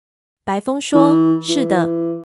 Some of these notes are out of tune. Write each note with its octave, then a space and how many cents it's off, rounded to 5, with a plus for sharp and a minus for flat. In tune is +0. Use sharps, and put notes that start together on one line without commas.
E3 -30
E3 +25